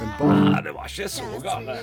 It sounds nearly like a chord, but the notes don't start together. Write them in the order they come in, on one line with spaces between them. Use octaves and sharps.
D3 G3 A2